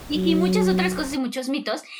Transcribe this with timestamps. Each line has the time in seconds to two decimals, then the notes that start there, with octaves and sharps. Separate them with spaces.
0.16 F#3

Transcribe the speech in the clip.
Y, muchas otras cosas y muchos mitos.